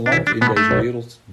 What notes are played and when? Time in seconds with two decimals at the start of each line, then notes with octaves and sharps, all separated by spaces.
0.06 D4
0.12 B1 E4
0.27 D4
0.41 B2 B3
0.57 A3
0.71 B1